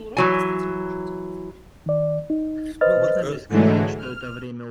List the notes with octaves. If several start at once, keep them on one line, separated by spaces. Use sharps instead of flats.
E3 F#3 G#5
D#3 D5
D#4
B4 C5 D#5 F6 A6
G#2 D3 E3 F#3 G#3 A3
F6